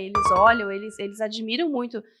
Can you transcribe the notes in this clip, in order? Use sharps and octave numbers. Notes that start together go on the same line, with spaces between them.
D6
C#6
C#6
F6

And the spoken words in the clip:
Eles olham, eles, eles admiram muito